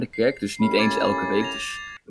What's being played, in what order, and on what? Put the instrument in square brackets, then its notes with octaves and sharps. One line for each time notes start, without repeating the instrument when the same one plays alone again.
[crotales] C7
[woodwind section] D#2 A2 C#4 [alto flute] B5
[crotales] D6 G#6 A6
G#6 A#6 F7